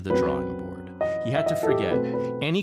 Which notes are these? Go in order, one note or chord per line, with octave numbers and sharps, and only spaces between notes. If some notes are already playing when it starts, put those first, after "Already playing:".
F#2 F#3 C4 B4
D#5
E5
D#5
A4
G4
B2 A3 C4 B4
B4